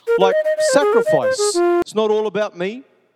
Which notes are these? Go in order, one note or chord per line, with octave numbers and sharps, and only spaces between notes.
A#4
A#4
D#5
D#5
D#5
C5
G#4
A#4
D#5
C5
G#4
F4